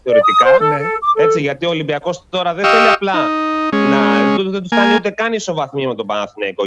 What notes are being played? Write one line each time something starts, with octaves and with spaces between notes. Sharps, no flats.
D5
D#6
C5
A4
A4
D6
A4
G4 D#5 F5 C#6 E6
D#4
G#3 C#4
A#3 G#5